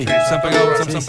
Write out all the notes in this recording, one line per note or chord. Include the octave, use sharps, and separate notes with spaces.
E5 G#5
A4 A#4